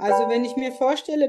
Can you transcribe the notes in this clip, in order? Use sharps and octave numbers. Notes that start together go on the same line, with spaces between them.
B4 D5 G5 B5